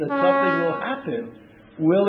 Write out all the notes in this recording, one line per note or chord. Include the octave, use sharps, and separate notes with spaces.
C#4